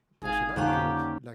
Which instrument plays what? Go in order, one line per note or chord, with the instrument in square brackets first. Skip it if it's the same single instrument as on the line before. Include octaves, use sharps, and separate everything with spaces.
[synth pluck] G#1 F5 [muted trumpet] G#4
[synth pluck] F2 D3 F#6 [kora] D#3 A#3 C#4 [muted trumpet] G4